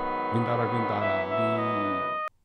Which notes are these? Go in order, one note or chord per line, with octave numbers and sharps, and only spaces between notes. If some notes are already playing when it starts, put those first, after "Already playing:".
Already playing: G#2 D#3 F#3 B3 B4
F#2 E3 B3 E5
E5
D#5